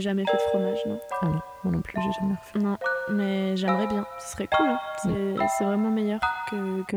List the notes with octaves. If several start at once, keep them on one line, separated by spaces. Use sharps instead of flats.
A#4 D5 G5 A#5
C#5 F#5 B5 D6 G6
E5 A5 C6
C5 F5 A#5 D6 F#6
C5 F5 G#5 B5 E6
D#5 G5 A#5 C#6 F6
E5 G5 B5 E6
F#5 A#5 D#6 F#6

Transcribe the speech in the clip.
jamais fait de fromage, non. Ah non, moi non plus, j'ai jamais refait. Non, mais j'aimerais bien. Ce serait cool. Hein. C'est c'est vraiment meilleur que, que